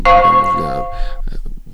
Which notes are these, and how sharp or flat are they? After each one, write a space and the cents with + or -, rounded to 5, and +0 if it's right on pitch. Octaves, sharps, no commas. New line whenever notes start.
C5 +0 F5 +5 C#6 -5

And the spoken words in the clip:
digamos, ya eh,